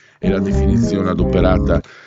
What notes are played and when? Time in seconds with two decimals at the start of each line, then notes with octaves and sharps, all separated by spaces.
0.24 G2 G3 G#3
0.51 C#2 G3
0.69 A#2
0.83 E3 G#3
1.17 B1 C3
1.40 G1 C#2 G#2